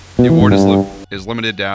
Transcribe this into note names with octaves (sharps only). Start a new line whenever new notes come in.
B2
E3
G#2
G2